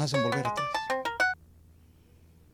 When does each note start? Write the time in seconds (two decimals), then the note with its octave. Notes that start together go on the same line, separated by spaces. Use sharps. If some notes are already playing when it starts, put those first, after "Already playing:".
0.14 C#5
0.32 B3
0.45 G#3
0.57 D5
0.74 A5
0.90 C4
1.05 A#4
1.20 F#5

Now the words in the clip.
hacen volver atrás.